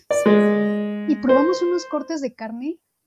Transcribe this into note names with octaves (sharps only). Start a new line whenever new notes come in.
D5
G#3
C5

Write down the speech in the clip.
Sí, sí, sí. Y probamos unos cortes de carne